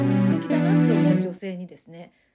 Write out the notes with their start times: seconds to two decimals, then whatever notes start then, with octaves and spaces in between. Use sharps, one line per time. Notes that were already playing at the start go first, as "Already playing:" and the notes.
Already playing: B2 G3 C#4
0.10 G3 C#4
0.30 E3
0.50 B3 D4
0.70 E3
0.90 B3 D4
1.10 F#3